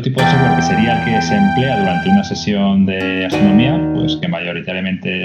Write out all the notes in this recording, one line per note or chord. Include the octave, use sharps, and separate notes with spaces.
E2 D5 G5
C#4
D#2 D#3 F#4 D5 G#5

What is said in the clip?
tipo de software que sería el que se emplea durante una sesión de astronomía, pues que mayoritariamente